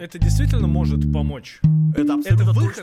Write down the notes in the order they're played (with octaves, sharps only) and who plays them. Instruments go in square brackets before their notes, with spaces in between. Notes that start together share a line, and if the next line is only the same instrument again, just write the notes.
[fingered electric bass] G#1
D2
D#3
D4
A2